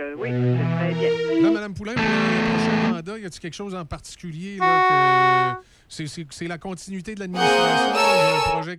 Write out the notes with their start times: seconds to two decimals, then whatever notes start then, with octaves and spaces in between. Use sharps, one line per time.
0.15 B2
0.49 E3
0.86 A#4
1.22 E4
1.97 E2 A3
4.62 F#4
7.36 A#3 C4 G#4 F#5 D#6 G6
7.92 A4 A#4 C#5 G#5 E6